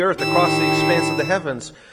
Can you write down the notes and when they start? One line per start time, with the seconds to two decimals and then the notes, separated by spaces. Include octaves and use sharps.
0.19 A2 D#3 G4 E6